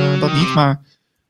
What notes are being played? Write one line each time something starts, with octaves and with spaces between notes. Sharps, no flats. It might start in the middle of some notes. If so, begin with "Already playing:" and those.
Already playing: F#3
D#3
C3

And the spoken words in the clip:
dat niet. Maar